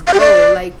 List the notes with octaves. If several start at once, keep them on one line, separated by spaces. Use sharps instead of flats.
F5
G4
D5